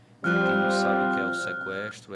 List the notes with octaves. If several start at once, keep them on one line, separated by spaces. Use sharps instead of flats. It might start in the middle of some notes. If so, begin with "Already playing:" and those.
F3 G3 C4 F4 D5 F6 F#6